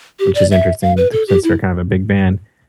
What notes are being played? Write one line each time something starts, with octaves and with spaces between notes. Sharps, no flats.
G4
D5
E5
F5
B4
A4
G4
E4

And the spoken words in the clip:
which is interesting since they're kind of a big band.